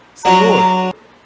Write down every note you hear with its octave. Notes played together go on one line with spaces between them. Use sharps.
F#3 D4 F#4 A#5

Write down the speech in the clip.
Senhor,